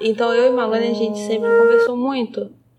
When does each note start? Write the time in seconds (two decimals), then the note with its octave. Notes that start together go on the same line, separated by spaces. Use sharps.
0.23 B4
0.69 G#3
1.40 A#4